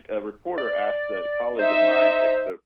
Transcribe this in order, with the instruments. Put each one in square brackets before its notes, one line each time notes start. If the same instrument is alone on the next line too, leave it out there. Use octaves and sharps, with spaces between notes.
[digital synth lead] D5
[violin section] D#4 E5 [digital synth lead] C5